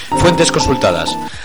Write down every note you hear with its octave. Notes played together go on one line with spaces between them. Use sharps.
D3 G3 C4 A#5
A#5
A5
E3 A#3 D4 A5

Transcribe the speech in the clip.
fuentes consultadas.